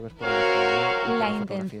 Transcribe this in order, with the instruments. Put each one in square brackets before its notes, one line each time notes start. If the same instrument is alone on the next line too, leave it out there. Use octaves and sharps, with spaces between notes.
[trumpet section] C4 C#5 F5 [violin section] F#4 A#4